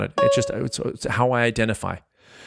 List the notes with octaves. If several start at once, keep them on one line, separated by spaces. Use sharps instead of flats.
C#5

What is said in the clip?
it. It's just it's, it's how I identify.